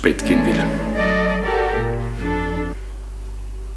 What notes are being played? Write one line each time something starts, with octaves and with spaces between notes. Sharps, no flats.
E3 G#3 A3 C#4 D4
F#3 A4 D5 D#5
F#4 G4 A4 A#4 D5
A#2
F2 D4 A4